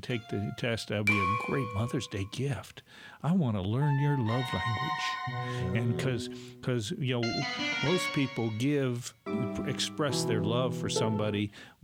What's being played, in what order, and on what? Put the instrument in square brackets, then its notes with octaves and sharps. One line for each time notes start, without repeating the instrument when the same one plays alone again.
[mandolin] F5
[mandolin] B4 C6 C#6 [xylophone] D7
[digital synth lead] A5
[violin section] F#5 C6 A#6 [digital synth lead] A#5
[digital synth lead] B2
[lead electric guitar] F5
B3
D4
A#4
C#5
[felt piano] G#2 G3 [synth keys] E5 D6
[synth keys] B2 E3
[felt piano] A4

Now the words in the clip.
take the test. That'll be a great Mother's Day gift. I want to learn your love language, and because because you know most people give express their love for somebody